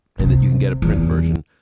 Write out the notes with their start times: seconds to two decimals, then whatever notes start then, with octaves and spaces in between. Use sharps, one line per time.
0.19 C3
0.82 E2